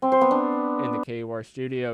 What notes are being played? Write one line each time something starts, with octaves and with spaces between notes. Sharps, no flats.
C4
C5
B3
D4